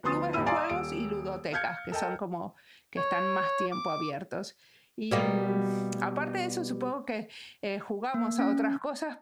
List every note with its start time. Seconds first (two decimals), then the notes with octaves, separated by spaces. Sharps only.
0.03 D2 F3 B3 C6 D#6 A6
0.33 D#1 A2 B3 B5 E6 D#7
0.46 D5 F5 G#5 A#5 C6
0.70 D#1 D7
1.53 F5 F6 G6 G#6 C#7
1.92 A4 A#4 D#5 G5 A5
2.97 C#5
3.72 D6
5.11 B2 G3 A#3
8.14 A#3
8.39 C#4